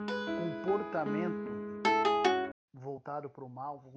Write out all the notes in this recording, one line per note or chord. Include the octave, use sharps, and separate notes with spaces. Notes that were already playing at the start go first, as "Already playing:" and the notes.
Already playing: G#3 G#4
B4
E4
G#4
G#3
G#3
E4 A4
G#4
C#4 F#4